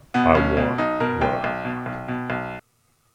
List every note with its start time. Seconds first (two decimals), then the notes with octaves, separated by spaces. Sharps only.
0.14 B2 B3
0.35 B1 C#4
0.57 B2
0.78 B1 D#4
1.00 B2 A#4
1.21 B1 G5
1.44 B1
1.65 B2
1.86 B1
2.08 B2
2.30 B1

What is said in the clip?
I want what I want?